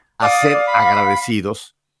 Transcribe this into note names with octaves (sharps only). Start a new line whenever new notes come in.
D5 F5 D#6
B5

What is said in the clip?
a ser agradecidos?